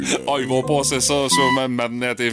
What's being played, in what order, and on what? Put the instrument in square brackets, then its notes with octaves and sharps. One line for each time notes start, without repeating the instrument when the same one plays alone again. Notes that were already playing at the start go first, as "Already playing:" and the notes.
[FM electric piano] C3 B6
D2 B3 C5
[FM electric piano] F2 [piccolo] B5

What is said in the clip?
là. Ah, ils vont passer ça sur même maintenant à TVA.